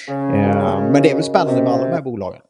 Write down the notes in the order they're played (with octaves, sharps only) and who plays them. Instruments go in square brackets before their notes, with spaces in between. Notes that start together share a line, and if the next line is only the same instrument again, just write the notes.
[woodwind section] C#3 [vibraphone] C#4
[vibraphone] F#4 A#4 D#5
C#4
F#4 A#4 D#5
[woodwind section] C3 [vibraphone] C#4
[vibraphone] F#4